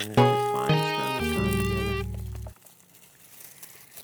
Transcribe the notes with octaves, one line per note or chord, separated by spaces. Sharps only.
B2 B3 G#4 C#5
D#3 D#5 A#5
D#2 A#3 G4 G5
C2 G#2 F#3